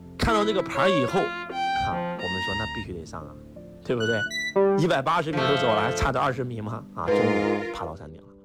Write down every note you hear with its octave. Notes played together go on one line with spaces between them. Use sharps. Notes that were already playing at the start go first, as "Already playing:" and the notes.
E4
C#5
F4
G5
F3
A#5
F#6
B6
G3
F3 A3
G#2 F4 A#4 B4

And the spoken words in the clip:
看到这个牌以后，好，我们说那必须得上啊，对不对？一百八十米都走了，还差这二十米吗？啊，终于爬到山顶了。